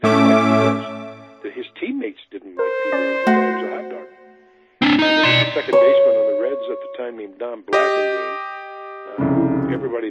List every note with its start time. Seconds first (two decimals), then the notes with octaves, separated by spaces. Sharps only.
0.03 A2 A3 C#4 E5 D6
2.59 A#4 C5
2.92 C#4 D5
3.27 A3 F#4
4.82 C4 D4
4.99 D#4 D#5
5.23 D5 C6
5.73 C#5
7.73 G4 D#5
9.18 C2 F2 C#3